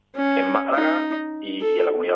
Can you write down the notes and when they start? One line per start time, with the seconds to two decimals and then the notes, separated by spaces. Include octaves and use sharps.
0.15 C#4
0.73 D#4
1.61 A4